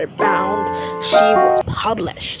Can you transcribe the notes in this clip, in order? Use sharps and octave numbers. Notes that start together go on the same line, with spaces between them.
D4 A4 C5
D#5 F5 G5
F#4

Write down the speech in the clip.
it bound. She was published.